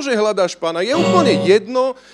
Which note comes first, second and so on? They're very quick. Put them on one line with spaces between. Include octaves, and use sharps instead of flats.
C#3 G3 A#2 F#3 C#4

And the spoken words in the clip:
že hľadáš pána. Je úplne jedno,